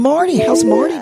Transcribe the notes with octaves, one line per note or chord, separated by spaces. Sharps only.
F#4
A4 E5
E4
G4 C5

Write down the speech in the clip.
Marty, how's Marty